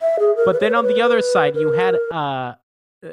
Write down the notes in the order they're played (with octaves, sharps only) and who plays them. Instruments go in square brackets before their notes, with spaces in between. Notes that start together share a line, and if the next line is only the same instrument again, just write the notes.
[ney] E5
G#4
A#4
B4
C#5
B4
C#5
B4
B4
A#4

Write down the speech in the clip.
But then on the other side, you had uh, uh,